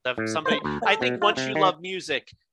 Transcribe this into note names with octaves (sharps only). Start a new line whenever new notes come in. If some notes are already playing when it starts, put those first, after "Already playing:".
A2
C5
D2
A4
B2
F4
C3
D#3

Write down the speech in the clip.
That somebody. I think once you love music,